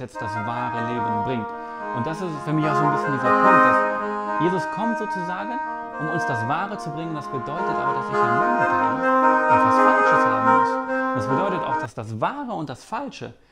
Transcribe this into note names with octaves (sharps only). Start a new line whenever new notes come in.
D#4 C5
F5
D#4
G#5
A#3
D#5
A#3 A#4
A#3
D#4
G#3
G#3
F4
G#3 G#4
A#4
G#3
C5
C4
D#5
D#4 D#5
G#3
G#3
D#4
D#4
D#4
D#4
D#4
A#3
A#3 C5
D#4
A#3
F4
G#3
F4
G#3 A#4
G#3 A#4
F4 G#4
D#4 A#4
C5
C4
A#4
C4
C5
D#4 A#4
C4 A#4
D#4 G#4
G#4
C4 A#4
C4
A#4
C4
C4 C5
G#3
A#4
D#4
D#4 A#4